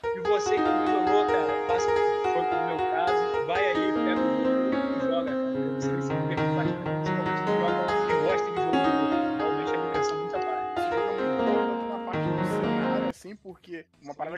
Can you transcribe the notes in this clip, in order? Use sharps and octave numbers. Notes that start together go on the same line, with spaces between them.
A#4
G#4
F#4
D#4
F4
F#4
G#4
A#4
G#4
A#4
G#4
A#4
G#4
F#4
F4
F#4
G#4
A#4
G#4
D#4
A#3
C4
C4
C#4
C4
C4
C#3
C#3
D#3
D#3
F3
D#3
F#3
F#3
G#3
F4
G#4
A#4
G#4
F#4
C#4
D#4
F4
G#4
A#4
G#4
F#4
F4
A#4
G#4
C4
A#3
G#3
A#3
D#3
F3
F#3
G#3
A#3
C4